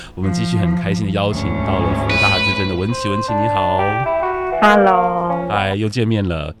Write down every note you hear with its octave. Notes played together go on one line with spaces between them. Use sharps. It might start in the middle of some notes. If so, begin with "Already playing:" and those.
F3
D2 G#2 C#4
B4
C5
D4
G4
E4
F#4
E3
A#3
C#4
B3